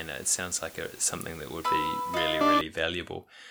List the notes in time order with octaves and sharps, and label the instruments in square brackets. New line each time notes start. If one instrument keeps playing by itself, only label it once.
[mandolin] B4 B5 E6
D#4 F4
[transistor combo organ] D4